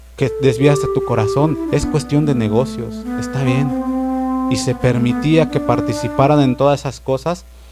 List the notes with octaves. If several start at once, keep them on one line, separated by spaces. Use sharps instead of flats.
A4
G4
G4
E4
E4
D4
B3
A3
B3
C4
B3
C4
C4
B3
B3
A3
B3
B3
D4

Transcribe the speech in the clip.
que desviaste tu corazón, es cuestión de negocios, está bien. Y se permitía que participaran en todas esas cosas